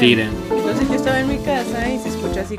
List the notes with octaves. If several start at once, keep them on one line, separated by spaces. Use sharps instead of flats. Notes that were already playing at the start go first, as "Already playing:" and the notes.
Already playing: F#3
A2
F#3
A3 A4
D#4
C2
C#4
A3 D4
C2
A3
F#3
A3
A3
A3
F3